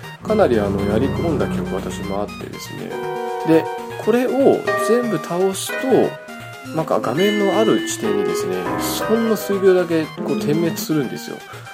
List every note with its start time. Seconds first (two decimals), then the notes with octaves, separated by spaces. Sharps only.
0.20 B1 F#2 B2 D3 F#3 G#3
2.90 F#4 A#4 B4
4.67 G4 D#5
5.69 B4 D#5
6.62 C4
7.17 E4 A6 C7 F#7
8.05 B3 F#4 G#4
8.65 C2 G3 D#4 C5 B5 A6
9.00 B4 D5 D#6 G6
9.23 B4 D#5
9.49 B3 C#6
10.17 F3 G#3 A3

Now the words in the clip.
かなりあのやり込んだ記憶私もあってですね。でこれを全部倒すとなんか画面のある地点にですねほんの数秒だけこう点滅するんですよ。